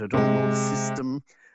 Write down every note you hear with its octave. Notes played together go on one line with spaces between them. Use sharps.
C3 G#3